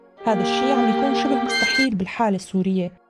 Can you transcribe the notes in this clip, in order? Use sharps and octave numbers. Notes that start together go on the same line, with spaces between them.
A#3 G4
G6 C7